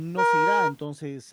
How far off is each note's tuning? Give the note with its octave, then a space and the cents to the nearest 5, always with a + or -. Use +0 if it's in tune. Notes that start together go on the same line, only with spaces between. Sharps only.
A#4 +25